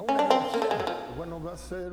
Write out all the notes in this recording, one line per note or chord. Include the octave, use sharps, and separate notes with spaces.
C#4
D4
C4
A#3
A3
G#3
F#3
F3